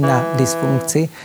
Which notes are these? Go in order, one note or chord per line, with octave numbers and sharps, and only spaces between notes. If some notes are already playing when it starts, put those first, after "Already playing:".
E3